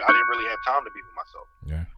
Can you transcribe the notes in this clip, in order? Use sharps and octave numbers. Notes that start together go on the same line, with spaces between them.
C#6 F#6 G6 C#7